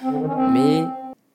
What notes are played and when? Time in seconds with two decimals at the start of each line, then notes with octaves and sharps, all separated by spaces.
0.01 C4
0.09 D3
0.18 D#3
0.27 C#4
0.35 C4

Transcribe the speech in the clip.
mais